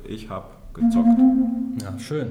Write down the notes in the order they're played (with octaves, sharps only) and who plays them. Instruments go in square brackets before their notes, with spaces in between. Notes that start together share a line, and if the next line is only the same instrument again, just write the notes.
[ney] A#3
A#3
A#3
C4